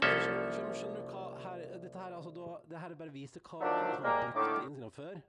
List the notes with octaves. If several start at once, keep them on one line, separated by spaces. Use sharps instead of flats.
C2 F3 A#3 C#4 A4 E5
D3 D#3 F3 F#3 A3 D4
D#2 D#3 G3 G#3 A#3
A2 D3 D#3 D6